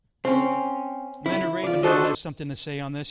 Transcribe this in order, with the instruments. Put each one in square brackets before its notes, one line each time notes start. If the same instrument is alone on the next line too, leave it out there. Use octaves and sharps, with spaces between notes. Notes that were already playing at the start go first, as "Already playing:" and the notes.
[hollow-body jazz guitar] C4 C#4
E4
F4 D5
A3 D4 F#4 A4 C5 D#5